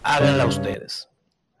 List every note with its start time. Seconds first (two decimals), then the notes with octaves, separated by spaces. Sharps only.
0.20 G2 C#3 C#4
0.43 G2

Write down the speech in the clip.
háganla ustedes.